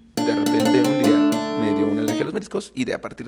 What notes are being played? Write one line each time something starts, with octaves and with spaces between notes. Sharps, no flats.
D4
D4
C4
D4
C4
D3 A3 D4
D4
D#4